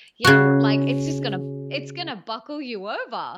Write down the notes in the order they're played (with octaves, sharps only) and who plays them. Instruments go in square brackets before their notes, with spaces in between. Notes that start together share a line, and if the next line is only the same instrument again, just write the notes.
[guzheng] C#3 F#4